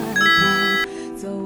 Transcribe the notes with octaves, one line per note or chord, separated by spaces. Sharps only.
E6 G#6 B6